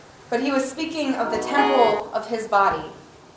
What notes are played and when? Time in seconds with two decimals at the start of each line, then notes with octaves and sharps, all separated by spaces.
1.23 B2 D#4
1.58 F#4 G#4 G#5